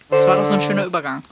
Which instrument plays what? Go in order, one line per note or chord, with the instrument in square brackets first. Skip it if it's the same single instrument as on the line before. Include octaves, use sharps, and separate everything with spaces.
[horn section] D3 [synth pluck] C5